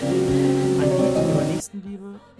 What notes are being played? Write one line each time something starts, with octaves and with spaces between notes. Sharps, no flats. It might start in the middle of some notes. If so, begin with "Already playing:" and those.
Already playing: C#3 F3 C4 D5
F#3
C#3
C4
F#3
C3 D5
C#5
C4 D5
E3 D#5
D#3 D5